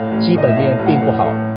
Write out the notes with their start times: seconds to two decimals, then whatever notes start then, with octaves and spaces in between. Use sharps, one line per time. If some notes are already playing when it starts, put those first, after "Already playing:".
Already playing: A2 F5
0.11 A1
0.34 A2 D#5
0.47 E5
0.56 A2 F5
0.79 A1
0.86 F#5
0.90 F5
1.02 A2
1.24 A2